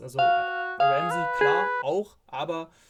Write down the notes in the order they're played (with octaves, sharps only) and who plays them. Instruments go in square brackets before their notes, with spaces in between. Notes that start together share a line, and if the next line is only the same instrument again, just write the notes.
[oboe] F#4 [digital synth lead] F5
[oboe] G#4 [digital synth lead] F5
[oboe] B4
[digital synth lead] G#4